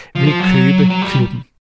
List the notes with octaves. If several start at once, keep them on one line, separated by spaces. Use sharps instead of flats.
F3
F3
F#3
F#3
G3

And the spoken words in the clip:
vil købe klubben.